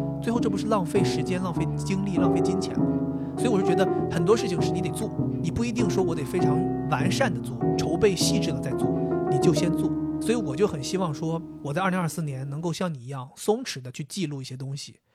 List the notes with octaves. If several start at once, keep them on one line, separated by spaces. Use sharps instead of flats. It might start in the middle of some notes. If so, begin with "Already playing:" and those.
Already playing: C#2 C#3 E3 E4
F2 D3
C2 B2 F#4
D2 D3
F#2 C#3 E3
G4
F#4
G4
F2 C#3 E3
G2 D#3 F#4
G4
F#4
F4
E2 B2 F#4
F4
G4
F2 C3 D#3 F#4
C#2 B2
C2 B2 F4
C2 C3 E3 F#4
C2 A#2
D#2 C#3 E3 F#4
E2 C#3 E3
F4
F2 C#3 E3 F#4
F#4
F4
F#4
D#2 D3 F4
D#4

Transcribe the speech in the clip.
最后这不是浪费时间、浪费精力、浪费金钱吗？所以我是觉得很多事情是你得做，你不一定说我得非常完善的做，筹备细致了再做，你就先做。所以我就很希望说，我在二零二四年能够像你一样松弛的去记录一些东西。